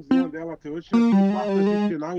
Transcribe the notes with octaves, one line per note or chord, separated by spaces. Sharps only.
C4
A#3
G3
G#3
G3
G#3